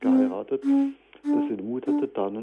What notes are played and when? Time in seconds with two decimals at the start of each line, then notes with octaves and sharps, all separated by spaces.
0.03 C4
0.64 C#4
1.25 D4
1.87 D4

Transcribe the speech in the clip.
geheiratet, dass sie den Mut hatte, da eine